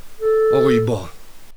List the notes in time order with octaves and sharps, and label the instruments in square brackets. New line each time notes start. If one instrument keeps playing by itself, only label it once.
[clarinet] A4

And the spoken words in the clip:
oibò,